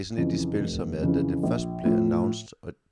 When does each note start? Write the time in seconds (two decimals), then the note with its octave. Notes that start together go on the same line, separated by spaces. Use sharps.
0.17 F2 C#3 E3
0.60 F1
1.02 F2 C#3 E3
1.43 A#1
1.85 A2 F3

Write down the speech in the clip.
er sådan et af de spil, som jeg, da det først blev announced, og